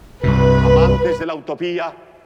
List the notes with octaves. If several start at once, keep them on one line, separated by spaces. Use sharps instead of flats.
C2 G2 C3 B4